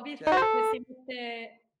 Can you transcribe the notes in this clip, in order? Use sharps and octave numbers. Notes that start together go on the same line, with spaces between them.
D#4
F#4
C5
A4